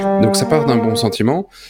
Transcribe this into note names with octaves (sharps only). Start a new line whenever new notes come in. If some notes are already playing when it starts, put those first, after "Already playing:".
Already playing: G3
A#3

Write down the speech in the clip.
Donc ça part d'un bon sentiment.